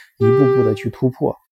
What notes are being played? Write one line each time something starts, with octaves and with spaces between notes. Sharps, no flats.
G4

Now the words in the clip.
一步步的去突破。